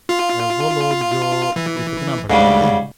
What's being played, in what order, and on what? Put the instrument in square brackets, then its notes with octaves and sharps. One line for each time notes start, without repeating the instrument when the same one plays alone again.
[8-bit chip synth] F4
E3
[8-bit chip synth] D2 [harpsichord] G#2 C#3 G3